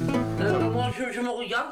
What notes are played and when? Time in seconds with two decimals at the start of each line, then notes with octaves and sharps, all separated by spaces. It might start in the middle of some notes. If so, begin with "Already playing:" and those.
Already playing: E3
0.09 C#4
0.14 A2 B3
0.38 E3
0.50 F#4
0.60 A2 E4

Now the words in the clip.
euh, Ça ben moi je, je me regarde.